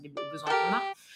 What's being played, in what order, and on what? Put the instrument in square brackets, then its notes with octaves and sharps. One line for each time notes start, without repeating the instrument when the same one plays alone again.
[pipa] D5
[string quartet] G4 [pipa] A4 A#4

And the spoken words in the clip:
aux besoins qu'on a.